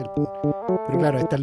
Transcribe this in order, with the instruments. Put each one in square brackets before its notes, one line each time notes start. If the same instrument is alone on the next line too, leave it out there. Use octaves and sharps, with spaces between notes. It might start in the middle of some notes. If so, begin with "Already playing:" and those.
Already playing: [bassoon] G3
[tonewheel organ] D3
D3
[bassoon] A#3
[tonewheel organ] F#3 [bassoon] A3
[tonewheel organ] F3
E3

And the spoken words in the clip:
él. po. Pero claro, están